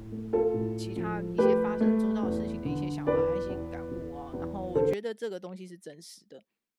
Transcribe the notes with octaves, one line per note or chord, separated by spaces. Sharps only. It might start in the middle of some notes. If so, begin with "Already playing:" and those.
Already playing: A2
A3
F4 A4
A2
F3
A3 G4 B4
A3
E2
D3
E2 B4 D5
E2
E2
E2
D3 A4 C5